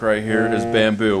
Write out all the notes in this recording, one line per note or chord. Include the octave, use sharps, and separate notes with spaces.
A#2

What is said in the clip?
right here is bamboo,